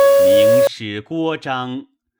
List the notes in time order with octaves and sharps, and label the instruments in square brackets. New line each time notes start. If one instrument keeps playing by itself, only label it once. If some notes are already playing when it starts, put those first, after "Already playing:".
Already playing: [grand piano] C#5